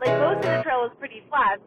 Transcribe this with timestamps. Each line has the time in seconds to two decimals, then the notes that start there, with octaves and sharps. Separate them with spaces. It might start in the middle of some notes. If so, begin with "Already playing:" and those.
0.05 C3 E3 G#3 C#4
0.42 B2 F#3 A3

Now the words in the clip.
Like most of the trail was pretty flat.